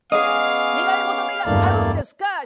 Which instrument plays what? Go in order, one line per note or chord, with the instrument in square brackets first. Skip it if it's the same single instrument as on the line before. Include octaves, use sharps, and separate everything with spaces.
[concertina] B3 C#4 D6 [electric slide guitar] G#4 D#5 [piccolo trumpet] F5
[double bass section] E2 G2 [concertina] A3 A#3 D5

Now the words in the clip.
願い求めがあるんですか？